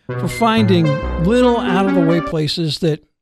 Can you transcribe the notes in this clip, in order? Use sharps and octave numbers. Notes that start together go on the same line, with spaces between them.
B2
C7
A2
C5
B1
B3
G4
C#4
D5